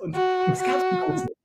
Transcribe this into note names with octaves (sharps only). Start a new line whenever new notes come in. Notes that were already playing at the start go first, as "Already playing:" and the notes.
F#4
F#4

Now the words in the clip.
Und das gab nicht.